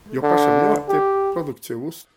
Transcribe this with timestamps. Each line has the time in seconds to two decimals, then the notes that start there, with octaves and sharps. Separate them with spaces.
0.23 D3
0.89 G4